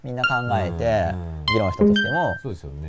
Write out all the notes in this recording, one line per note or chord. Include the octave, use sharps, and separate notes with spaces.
F6
C6
G#3
G6